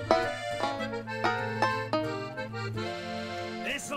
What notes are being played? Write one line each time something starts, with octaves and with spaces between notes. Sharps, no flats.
B3 E5 F#5
E3 C#4
G#4 A#4 F#5
C5 A5
D#4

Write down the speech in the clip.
¡Eso!